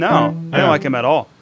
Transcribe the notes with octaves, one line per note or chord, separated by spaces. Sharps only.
E3 D4
G3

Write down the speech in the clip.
No, I Yeah. didn't like him at all.